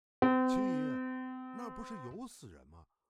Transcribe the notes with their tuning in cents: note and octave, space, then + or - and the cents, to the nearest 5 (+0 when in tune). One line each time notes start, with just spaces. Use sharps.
C4 -35